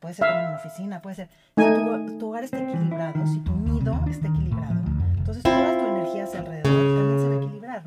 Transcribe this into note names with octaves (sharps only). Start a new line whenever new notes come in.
E5 F5
A3 D#4 G#5
C4
E3
E4
D#3
E2
D2
C3
D#2
D4
D#3
D1
A2
F3
D2
F2
F1
C4 E4 F4
C#3